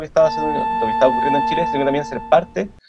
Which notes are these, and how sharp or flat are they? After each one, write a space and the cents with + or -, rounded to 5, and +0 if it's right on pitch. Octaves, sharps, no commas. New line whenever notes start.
A#3 -10 A5 +0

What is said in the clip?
que estaba, haciendo, lo que estaba ocurriendo en Chile, sino también a ser parte